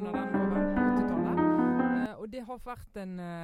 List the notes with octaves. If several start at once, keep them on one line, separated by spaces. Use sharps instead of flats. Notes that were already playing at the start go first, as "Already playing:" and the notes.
Already playing: G#3
C4
G3
D4
B3
G#3
F3
D#4
B3
C4